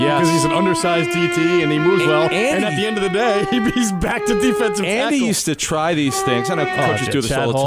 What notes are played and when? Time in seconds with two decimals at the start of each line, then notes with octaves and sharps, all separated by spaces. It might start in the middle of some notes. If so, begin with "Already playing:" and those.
Already playing: E4
0.82 F4
1.78 F4
2.25 F#4
3.21 G4
4.17 G#4
6.08 G4
6.57 F#4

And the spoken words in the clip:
Yes. because he's an undersized DT and he moves well. Andy- and at the end of the day, he's back to defensive Andy tackle. used to try these things. I know coaches yeah, do this Chad all the Hall.